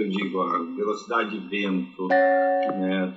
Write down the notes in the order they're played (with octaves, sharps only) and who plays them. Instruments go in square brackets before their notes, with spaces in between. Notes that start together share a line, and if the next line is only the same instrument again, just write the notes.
[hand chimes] C#4 C#5 F#5 A6 A#6